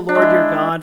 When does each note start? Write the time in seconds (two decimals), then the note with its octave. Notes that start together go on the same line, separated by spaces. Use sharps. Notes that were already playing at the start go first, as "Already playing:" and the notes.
0.09 D4
0.15 G#3
0.22 E4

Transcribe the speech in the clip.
Lord your God,